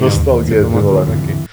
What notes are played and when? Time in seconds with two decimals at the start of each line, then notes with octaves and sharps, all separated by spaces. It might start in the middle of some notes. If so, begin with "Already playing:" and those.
Already playing: D3 D#3
0.14 D#2
0.45 F#2
0.76 D3
0.96 F3
1.07 F2 D3 E3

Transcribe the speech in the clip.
Nostalgie, no, ty pamatuju vole. taky.